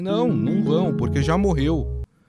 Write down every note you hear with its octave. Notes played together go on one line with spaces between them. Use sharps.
F3 E4
D3
A3
F3 G#4
D3
F2
C2 G#4
C2
B2
C2